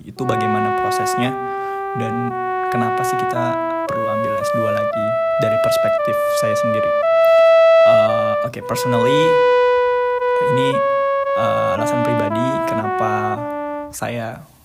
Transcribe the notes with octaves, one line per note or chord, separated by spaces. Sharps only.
F#4
G4
F#4
E4
C#5
D5
E5
D5
E5
D5
B4
B4
C#5
C#5
D4
E4
F#4
D4